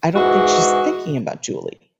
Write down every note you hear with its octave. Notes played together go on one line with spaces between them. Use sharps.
G#2 E3 G#3 F#4